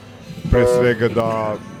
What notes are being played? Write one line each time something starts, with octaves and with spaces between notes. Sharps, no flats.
B2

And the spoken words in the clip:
Pre svega da